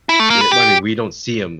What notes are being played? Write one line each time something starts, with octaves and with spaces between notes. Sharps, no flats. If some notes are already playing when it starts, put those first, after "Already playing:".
E4
A3
A#3
B4
G4